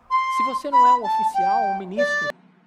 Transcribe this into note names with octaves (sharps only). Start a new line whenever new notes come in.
C6
B5
A5
G5
D5